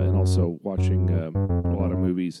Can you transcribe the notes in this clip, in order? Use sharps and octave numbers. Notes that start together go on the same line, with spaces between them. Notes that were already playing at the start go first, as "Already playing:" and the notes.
Already playing: F#2
F#2
G2
F2
F2
F2
F#2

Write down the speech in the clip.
and also watching um, a lot of movies